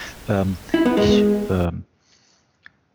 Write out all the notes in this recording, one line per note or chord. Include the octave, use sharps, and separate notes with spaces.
E4
B3
G#3